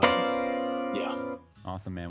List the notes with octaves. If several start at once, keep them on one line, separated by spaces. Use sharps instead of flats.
B3 C#4 F4 A#4 C5 D5